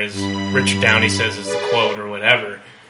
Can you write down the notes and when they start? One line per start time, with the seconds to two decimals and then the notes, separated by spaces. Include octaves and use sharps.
0.12 G2 B5
1.43 G#4 B4 D5